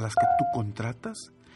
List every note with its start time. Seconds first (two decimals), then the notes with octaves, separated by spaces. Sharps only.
0.17 F5
0.24 F#5
0.30 F5